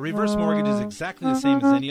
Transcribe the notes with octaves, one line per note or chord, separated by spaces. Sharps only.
G#3
C4
C#4
C#4